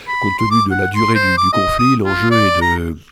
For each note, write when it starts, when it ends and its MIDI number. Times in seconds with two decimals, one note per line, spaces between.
0.08 0.38 83
0.39 0.47 84
0.51 0.64 86
0.71 0.89 78
0.95 1.14 84
1.15 1.34 72
1.38 1.48 86
1.53 1.75 75
1.79 1.94 87
2.04 2.27 65
2.31 2.58 74
2.61 2.74 82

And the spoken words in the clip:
compte tenu de la durée du, conflit, l'enjeu est de,